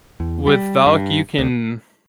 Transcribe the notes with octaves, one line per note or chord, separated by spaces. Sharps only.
E2
G3
G2
D2